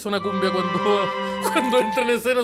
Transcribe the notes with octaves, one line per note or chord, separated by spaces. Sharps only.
G3 C5 B5 D6
A5